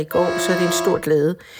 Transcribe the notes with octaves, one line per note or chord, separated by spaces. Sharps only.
F3 E4 C#5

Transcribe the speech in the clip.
i går, så er det en stor glæde.